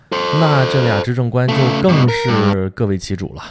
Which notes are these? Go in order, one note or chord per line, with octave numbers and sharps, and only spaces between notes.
A4 C5
C#3 A3
G2 B2
A#4
G2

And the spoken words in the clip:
那这俩执政官就更是各为其主了。